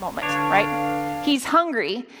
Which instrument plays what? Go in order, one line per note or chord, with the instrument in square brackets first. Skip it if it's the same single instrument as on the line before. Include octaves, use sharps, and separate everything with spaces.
[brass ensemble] D3 B4 F5 [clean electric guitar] D4 C#5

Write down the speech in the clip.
moment, right? He's hungry,